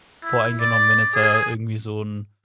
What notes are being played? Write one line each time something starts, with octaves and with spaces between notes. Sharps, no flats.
E4
D5
G#4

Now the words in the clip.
voreingenommen, wenn jetzt da irgendwie so ein